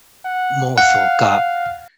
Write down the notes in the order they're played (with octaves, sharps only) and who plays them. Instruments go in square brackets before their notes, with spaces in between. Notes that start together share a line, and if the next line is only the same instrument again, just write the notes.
[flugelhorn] F#5
[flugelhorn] F5 [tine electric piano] F#5